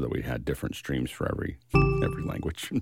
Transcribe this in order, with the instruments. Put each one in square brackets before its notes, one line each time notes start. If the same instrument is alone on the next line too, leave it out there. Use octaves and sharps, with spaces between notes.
[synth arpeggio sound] G#1 C#3 E3 G4 D6 E7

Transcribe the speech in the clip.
that we had different streams for every every language.